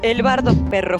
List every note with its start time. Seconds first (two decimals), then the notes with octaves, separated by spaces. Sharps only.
0.17 G3
0.27 G#3
0.35 B3
0.43 D#2 C4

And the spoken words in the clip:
el bardo perro